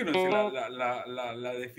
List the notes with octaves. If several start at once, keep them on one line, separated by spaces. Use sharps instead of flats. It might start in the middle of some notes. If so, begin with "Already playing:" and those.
F#3
G#3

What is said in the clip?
Es decir, la, la, la, la